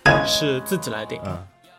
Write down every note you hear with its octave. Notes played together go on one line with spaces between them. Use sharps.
C#3 G#3 B4 C#5 G#5 G#6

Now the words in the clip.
是自己来定，嗯，